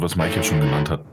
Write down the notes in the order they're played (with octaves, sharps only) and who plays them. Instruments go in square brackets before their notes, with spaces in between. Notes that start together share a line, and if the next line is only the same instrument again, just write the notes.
[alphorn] A2 [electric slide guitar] D#4 A4 C#5
[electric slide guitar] D#4 F#4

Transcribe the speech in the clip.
was Mike ja schon genannt hat.